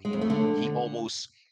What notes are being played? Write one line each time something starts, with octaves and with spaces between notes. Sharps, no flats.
G#3
F2
A3
D3